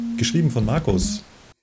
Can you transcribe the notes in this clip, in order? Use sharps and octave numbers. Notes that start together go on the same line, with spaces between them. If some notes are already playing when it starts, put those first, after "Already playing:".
Already playing: A#3
G#3
D#3
F#3
G#3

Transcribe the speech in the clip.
geschrieben von Markus.